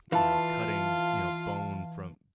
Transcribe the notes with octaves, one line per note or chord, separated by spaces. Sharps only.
E3 F4 F5 A5